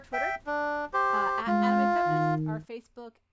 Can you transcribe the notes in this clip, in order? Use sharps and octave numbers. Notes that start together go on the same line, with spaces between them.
E5 G5
D4
G4 C5
G#3 F4
D#3